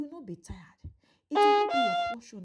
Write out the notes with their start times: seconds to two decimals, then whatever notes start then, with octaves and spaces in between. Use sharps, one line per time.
1.35 G#4
1.71 F5